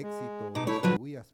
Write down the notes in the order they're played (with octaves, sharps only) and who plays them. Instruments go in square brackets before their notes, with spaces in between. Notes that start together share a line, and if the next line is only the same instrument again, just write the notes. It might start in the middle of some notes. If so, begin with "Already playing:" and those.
[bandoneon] G#3
[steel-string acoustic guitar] B2 [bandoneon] D#4 D6
[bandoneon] A3 E4 [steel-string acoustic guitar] C#5
[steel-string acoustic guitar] D3 F3 F#3 [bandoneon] B4